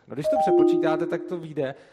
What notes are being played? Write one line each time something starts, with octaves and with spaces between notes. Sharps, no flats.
D#5
G5
F4
D#4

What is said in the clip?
No když to přepočítáte, tak to vyjde